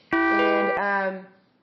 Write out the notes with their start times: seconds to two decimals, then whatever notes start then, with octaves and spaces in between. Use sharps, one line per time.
0.13 E4 G4
0.39 B4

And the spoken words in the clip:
And um,